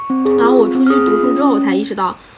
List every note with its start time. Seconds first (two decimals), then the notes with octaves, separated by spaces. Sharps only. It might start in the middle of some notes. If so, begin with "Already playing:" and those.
Already playing: C#6
0.10 C4
0.25 G#4
0.42 F4
0.59 C4
0.75 C4
0.87 F6
0.90 G#4 D#6
1.07 F4
1.23 C#4
1.40 C#4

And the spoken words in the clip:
然后我出去读书之后，我才意识到